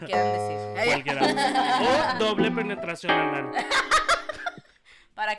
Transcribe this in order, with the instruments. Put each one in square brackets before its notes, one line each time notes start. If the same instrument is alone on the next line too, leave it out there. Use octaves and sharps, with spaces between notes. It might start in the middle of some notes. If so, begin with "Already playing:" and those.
[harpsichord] G#2
[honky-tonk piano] D3 G#3 C4 G4
G1 A2
F3 B3 G4
E5
[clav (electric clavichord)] C#4 D#4 F#4 G#4 D5 G5